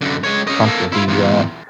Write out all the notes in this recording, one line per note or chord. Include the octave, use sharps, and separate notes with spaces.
F#2 D3
G#3 C#5
C#4 D#5
A#3 A4
E4 F4
E2 A#2